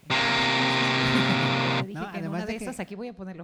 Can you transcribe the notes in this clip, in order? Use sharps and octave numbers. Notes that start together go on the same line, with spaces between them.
C3 A#3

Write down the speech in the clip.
Sí, sí, no, sí, sí, les- ya te dije No, que en una de que- esas aquí voy a poner la